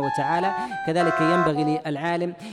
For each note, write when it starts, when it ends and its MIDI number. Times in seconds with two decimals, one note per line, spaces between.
0.02 0.39 80
0.02 0.39 81
0.41 0.65 66
0.41 0.65 81
0.71 0.89 79
1.00 1.46 65
1.00 1.46 66
1.00 1.46 72
1.00 1.46 76
1.55 1.78 59